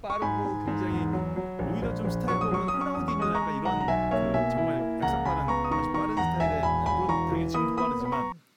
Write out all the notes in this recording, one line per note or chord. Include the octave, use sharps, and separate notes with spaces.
C#6
G#2 G#5 B5
G#2
G#2
E2
F#3
F#3
A#1
A#1
A#1
F#3 C#6
D#6
F#3 C#6
D#6
C#4
C#6
E2 D#6
C#6
G#3 D#6
A#5 C#6
G#3
B1 F#5 A#5
A#5
B1 E5 G#5
A#3 C#5 E5
B2 E5 G#5
E4
A#3
C#2 F#5 A#5
C#2 G#5 B5
B3 A#5 C#6
D#6
D#3 A#5 C#6
D#3 A#5 C#6
E2 F#5 A#5
E1 E5 G#5
E2 G#5 B5
E1 G#5 B5
E3 A#5 C#6
E3
A#3 B5 D#6
B3 B5 D#6
B3 B5
A#5 C#6